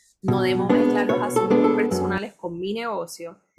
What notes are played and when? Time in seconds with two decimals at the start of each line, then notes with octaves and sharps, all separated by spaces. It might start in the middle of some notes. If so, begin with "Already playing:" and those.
0.28 B2
0.70 G#3 B3 D4
1.09 B2 C#5
1.36 A4
1.50 G#3 B3 D4
1.64 A4
1.91 F#2